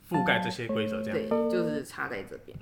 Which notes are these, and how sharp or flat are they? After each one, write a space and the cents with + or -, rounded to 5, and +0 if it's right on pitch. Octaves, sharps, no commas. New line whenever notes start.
F#3 +0 F5 +15 A5 +0
A3 -15 C#5 -25
A#3 +0 A4 +45 D5 +40